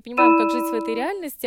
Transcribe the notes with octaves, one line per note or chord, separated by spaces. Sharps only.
E4 D5 B5 E6 D#7 E7